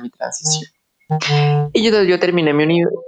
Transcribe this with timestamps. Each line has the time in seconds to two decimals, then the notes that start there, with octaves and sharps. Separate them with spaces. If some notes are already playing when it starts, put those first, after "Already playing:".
0.43 D#3
1.11 D#3
1.28 D3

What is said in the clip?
mi transición. Y yo, yo terminé mi universidad.